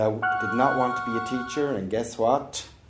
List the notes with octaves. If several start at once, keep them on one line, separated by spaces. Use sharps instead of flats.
F#5 C#6 F6 F#6